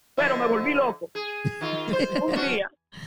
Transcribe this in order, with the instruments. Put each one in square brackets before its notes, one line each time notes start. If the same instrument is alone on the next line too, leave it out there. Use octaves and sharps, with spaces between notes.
[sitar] F2 D3 E4
G#4
D#3 F4
C5
C#4 D4 F#4